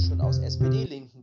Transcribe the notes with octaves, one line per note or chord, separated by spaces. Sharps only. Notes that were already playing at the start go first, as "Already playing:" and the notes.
Already playing: F2
C3
C3